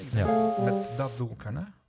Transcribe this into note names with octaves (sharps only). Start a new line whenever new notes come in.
A3 G#4 C#5 F5
G3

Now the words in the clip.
Ik denk Ja. dat we met dat doel kunnen.